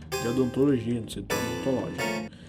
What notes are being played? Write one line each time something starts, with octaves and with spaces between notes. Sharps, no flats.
G4 C5 G#5
F2 A4 B4 G#5 B5 D6
F3 A3 C#4 A#4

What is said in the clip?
de odontologia, no setor odontológico.